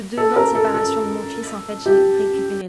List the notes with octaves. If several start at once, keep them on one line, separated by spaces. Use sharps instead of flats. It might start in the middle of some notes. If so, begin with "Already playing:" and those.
A4
A#4
A4
A4
G4